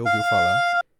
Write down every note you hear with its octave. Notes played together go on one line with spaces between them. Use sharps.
F5